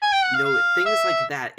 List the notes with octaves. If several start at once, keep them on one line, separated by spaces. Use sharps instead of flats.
G#5
G5
F#5
F5
F5
E5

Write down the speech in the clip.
You know, things like that.